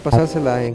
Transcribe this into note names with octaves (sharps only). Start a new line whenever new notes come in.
D#2 A#2 D#3 G3 C4 E4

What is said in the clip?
pasársela en